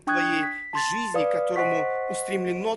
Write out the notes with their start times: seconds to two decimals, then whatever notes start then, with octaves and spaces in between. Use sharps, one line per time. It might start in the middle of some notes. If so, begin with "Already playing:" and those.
0.07 D4 G5 C#6 D#6 F#6 G#6
0.43 B6
0.73 A5 C6 A6
1.14 B4 D5 F5 D#6
1.56 C5 D#5 F#5 C#6 B6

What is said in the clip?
твоей жизни, к которому устремлено